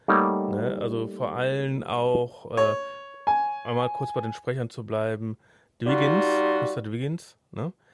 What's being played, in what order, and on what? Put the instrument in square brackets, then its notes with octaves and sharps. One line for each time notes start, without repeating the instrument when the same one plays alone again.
[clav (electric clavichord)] G3 A3 A#3 D#4 C#5 F#5
[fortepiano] C#5
[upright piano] G#5
[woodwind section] G3 D#4 F4 F#4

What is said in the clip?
Ne? Also vor allem auch, äh, einmal kurz bei den Sprechern zu bleiben, Dwiggins, Mr. Dwiggins, ne?